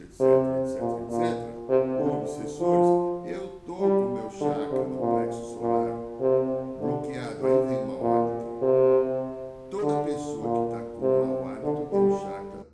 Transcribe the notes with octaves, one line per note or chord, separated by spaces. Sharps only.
C3
A#2
A#2
C3
D3
F3
G3
D3
C3
A#2
A#2
C3
D3
C3
A#2
C3
D3
A#2
C3
D3
G3